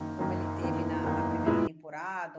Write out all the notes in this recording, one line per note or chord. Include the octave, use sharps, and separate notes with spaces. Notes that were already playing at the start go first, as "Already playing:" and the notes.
Already playing: F#1 F#2 D#3 A#3
F#1 F#2 D#3 A#3
F#1 E2 D#3 A#3
F#1 E2 D#3 A#3
A#2 G#3 B3 E4